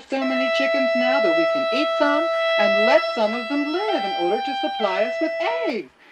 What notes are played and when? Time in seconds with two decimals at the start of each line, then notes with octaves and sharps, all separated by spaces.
0.22 E5
2.98 E5
3.89 G5
4.80 E5